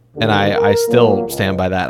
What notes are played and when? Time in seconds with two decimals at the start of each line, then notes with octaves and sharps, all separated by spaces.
0.16 D#2 D3
0.55 A#4
0.88 A#2 F#3 A#3
1.26 C#2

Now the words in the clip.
and I I still stand by that.